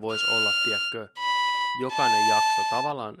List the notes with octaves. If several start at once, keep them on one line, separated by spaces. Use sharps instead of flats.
F6
B5
A5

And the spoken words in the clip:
vois olla, tiedätkö, jokainen jakso tavallaan